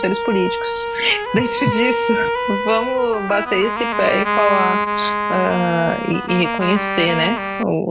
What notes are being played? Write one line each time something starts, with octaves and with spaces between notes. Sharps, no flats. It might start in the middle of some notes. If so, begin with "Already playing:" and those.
Already playing: A#4
G#4
B4
A#4
B4
A#4
B4
A#4
G4
E4
B3
G#3
A#3
G#3
G3
G#3
G#3
A#3
B3
A#3
A#3
G#3
G3
A#3
G3